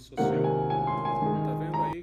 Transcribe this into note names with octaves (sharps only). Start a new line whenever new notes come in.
C3 D#3 A#3 F#5
G#5
G#5
C6
G#5
D#3 G#3
A#5